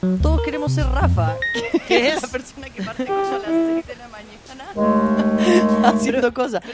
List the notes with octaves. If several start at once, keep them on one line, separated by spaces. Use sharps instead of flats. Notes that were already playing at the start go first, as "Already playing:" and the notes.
F#3
D2
A#4
B4
C3
A#1
F2
A2
C5
A#6
A#4
G4
E4
D#2 G#3 A3